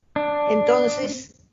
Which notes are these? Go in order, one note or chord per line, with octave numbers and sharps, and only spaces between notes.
D4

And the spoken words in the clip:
Entonces,